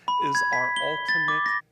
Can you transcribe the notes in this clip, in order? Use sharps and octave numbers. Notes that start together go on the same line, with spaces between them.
B5
G#6
B6
G7
A6
D6
A#6